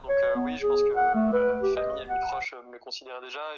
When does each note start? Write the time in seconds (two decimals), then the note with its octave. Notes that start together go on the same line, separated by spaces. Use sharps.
0.09 C#5
0.36 B3
0.62 G#4
0.97 F#5
1.15 A3
1.33 B4
1.63 G4
1.77 D#5
2.09 F#5